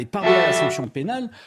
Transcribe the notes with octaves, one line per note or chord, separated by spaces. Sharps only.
F3 G3 F#4 A4 E5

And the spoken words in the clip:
Et par-delà la sanction pénale,